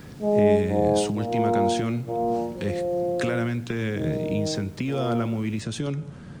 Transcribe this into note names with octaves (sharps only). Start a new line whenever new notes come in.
G#3
G#2
A#2
A#2
F3
D#3
A#2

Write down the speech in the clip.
Eh, su última canción es claramente incentiva a la movilización